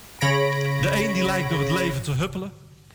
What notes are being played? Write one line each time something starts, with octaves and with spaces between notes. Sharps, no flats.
C#3 C#5 B5 A#6 D7